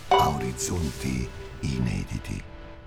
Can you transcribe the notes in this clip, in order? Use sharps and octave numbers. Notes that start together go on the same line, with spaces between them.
G4 F#5 B5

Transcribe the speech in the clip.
a orizzonti inediti.